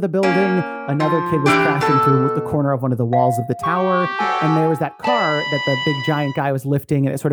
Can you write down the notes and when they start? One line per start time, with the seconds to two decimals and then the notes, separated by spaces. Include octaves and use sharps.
0.23 A#3 C#4
1.00 F3
1.46 E3 D4 G4
1.81 B2 A4
3.13 F5
3.63 G4 C#6
4.19 F#4 A4 G#5
5.04 D5 A5 B5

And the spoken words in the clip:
the building. Another kid was crashing through the corner of one of the walls of the tower and there was that car that the big giant guy was lifting and it sort